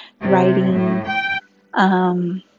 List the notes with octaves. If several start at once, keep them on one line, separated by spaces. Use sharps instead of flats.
C3
A2
G5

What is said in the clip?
writing. Um,